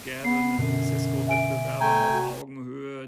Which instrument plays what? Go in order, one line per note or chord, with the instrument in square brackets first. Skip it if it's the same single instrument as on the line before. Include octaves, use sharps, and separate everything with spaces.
[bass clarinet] B3 [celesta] C7
[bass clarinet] F#2 [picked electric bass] B2 D3
[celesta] E5 G#5 D7
[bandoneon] A3 G5 G#5 [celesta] A#5
[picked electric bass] C3 [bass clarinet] F#4